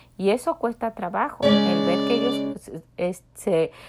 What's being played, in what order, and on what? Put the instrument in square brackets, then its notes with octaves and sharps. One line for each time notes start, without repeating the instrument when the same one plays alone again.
[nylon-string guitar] C#3 G#3 C#4 [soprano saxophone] D5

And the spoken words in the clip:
Y eso cuesta trabajo, el ver que ellos se,